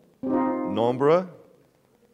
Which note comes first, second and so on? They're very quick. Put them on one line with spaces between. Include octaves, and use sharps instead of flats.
C4 G4 D#4 F4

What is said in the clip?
Nombre,